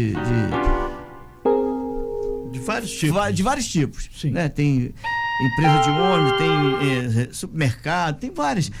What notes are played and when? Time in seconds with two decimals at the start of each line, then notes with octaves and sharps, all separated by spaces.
0.15 G3 D#4 F#4
0.51 G3 B3 C#4 D4 F4 G4
1.45 C4 G#4 A#4
5.04 A#5
5.64 A4 G5 C6 F6
5.97 G4